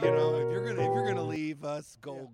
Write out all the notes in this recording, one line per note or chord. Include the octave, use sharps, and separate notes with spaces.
B2 A#4 C#5
A#2 G4 B4